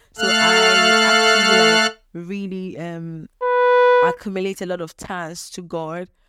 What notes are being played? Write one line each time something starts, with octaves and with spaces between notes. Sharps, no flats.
A3 A4 F5 F6 F#6
B4